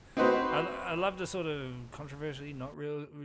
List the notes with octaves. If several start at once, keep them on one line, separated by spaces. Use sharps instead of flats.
C4 D#4 F#4 B4 C5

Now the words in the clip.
I I love the sort of controversy, not real